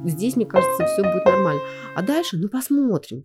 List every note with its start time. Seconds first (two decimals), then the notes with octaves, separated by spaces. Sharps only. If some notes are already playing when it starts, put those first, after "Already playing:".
Already playing: C#3 E4
0.56 C5
0.80 D#5
1.04 D#5
1.26 C5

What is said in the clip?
Здесь, мне кажется, все будет нормально. А дальше, ну посмотрим.